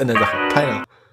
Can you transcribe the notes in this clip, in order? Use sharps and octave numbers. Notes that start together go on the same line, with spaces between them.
C#5 D#5 G5
D4 F#4 A#4 B4
C4 A4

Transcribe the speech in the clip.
an der Sache. Keiner.